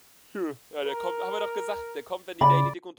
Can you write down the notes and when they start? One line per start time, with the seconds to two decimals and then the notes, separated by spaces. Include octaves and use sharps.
0.86 A#4
2.41 C#3 D5 B5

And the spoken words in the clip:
Hm, Ja, der kommt, haben wir doch gesagt, der kommt, wenn die Daily Dick und